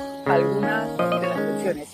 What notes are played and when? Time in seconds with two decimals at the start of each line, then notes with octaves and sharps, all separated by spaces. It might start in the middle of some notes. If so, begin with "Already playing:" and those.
Already playing: C#4
0.26 C#3 G#3 C#4
0.63 D#3 A#3 C#4
0.99 A#2 F3 C#4 D#5
1.12 D#5
1.24 C#5
1.35 D#3 G#3 C#4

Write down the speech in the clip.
algunas de las tensiones.